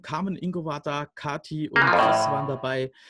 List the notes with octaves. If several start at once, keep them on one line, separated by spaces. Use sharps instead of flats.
A#3
E3
F3
F2
A2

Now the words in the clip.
Carmen Ingo war da, Kati und Chris waren dabei.